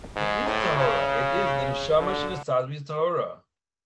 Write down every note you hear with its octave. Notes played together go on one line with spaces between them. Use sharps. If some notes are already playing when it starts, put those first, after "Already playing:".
G#2
A2
C#3
D3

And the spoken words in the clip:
It is Tahora. It is the Neshama Shenatata Bi is Tahora.